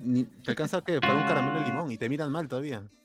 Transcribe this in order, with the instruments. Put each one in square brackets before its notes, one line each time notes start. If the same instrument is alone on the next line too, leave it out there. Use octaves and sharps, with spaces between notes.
[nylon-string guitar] C#3 G#3 C#4 [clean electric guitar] F4 F#4